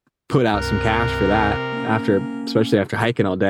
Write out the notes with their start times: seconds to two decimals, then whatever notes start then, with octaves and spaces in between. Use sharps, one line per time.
0.54 C#2 G2 C3 A#4 F#6
1.73 A#3 C#4